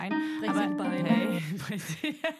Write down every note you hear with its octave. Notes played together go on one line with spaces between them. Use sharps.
D#4
D4
C4
A#3